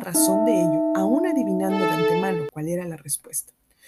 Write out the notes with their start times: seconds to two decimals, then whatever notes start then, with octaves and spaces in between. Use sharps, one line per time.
0.15 D#4 E5
1.71 A4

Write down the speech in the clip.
razón de ello, aún adivinando de antemano cuál era la respuesta.